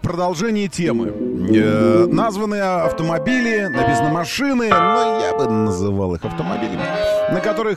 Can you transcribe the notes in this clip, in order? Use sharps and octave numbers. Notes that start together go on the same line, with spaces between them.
A#2
G#2
B2
B1
A2
D#2
A#2
F3
A1
A3 C4 C#4 C5
G#3 E4 A6
A2 A#3 C4 C#4
A4 D5 F5 D6 E6
E2
A#2
D#3 F3 C#4
F#3 G#3
C3
D#4 C#5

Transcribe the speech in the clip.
продолжении темы. Э, названы автомобили, написано машины, но я бы называл их автомобилями, на которые